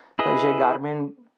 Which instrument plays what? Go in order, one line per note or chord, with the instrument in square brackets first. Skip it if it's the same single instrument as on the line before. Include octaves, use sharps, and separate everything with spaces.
[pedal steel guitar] E4 G#4 B4 D#5